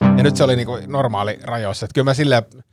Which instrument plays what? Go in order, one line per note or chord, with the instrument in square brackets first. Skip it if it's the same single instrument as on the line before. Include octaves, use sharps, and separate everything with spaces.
[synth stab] G2 C3 G3